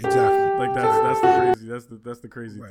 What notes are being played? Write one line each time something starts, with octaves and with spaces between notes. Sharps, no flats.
G4
A4
F#4